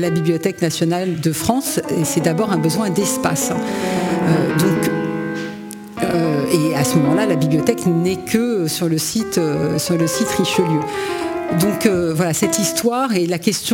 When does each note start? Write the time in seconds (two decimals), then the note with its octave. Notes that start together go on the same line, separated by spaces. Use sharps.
0.06 G4
1.40 E4
1.67 D#4
1.85 D4
2.02 C#4
2.20 B3
2.38 A3
2.56 A3
2.74 B3
3.01 C4
3.28 C#4
3.42 B3
3.55 A3
3.68 G3
3.82 F#3
3.96 F3
4.09 E3
4.22 D#3
4.30 F3
4.35 E3
4.49 D#3
4.62 E3
4.76 G#3
5.97 A#3
6.24 C4
6.51 C4
6.64 C4
6.77 B3
6.91 C4
7.04 E4
7.58 F4
7.85 F#4
9.20 G4
9.37 G#4
9.56 C#5
9.74 D5
9.86 C#5
10.00 C5
10.14 G4
10.27 G#4
10.54 A4
10.81 G#4
10.94 G4
11.08 F4
11.21 E4
11.34 F4
11.49 D#4
11.62 E4
12.43 E4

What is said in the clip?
la Bibliothèque nationale de France, et c'est d'abord un besoin d'espace. Euh, donc, et à ce moment-là, la bibliothèque n'est que sur le site, sur le site Richelieu. Donc voilà, cette histoire et la